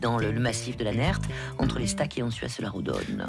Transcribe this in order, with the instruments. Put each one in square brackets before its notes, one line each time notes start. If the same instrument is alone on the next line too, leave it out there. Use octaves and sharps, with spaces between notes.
[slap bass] D3
A#2
A#2
G#1
C3
A1
G3